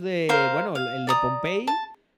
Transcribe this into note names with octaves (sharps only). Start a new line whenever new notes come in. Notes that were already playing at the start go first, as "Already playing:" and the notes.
A#4 C5 F5
F5
D5 A#5 D#6
A5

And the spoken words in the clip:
de. Bueno, el de Pompey,